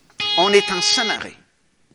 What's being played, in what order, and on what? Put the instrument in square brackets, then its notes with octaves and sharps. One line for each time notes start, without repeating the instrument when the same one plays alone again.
[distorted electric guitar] G#4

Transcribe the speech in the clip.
on est en Samarie.